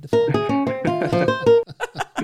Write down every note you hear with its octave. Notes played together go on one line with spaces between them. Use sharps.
A#4
G#4
C#4
C4
F4
F3
C5
A#4